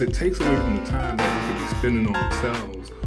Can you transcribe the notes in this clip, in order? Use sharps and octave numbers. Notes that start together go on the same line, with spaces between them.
A#3 C4 D4 B4 D5 F5
F4 F#5
A1 A#2 A#3 A4 G5 A5
A2 A#5
C5 A5 A#5 F6 G#6
C#2 A2 A#4